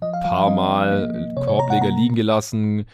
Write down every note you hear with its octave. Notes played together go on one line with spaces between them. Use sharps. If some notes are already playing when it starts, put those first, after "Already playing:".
F3 D#5
F5
F3 F5
F5
C4 D#5
F3
A#3
A#3
C3 C#5
C#5
C3 A#5
F#5
A#3 A#5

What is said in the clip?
paar Mal Korbleger liegen gelassen.